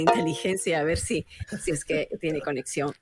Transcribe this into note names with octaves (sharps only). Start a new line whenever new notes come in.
F4 A#4 F5